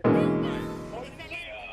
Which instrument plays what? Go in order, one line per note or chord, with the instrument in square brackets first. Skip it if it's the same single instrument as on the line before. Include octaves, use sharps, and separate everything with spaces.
[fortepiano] B2 D3 E3 G#3 A#3 C#4